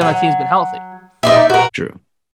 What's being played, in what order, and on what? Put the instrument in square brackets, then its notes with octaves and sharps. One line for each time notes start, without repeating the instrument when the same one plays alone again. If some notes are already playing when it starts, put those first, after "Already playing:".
[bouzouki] F#3
D#4 D5 E5
F#4 A#4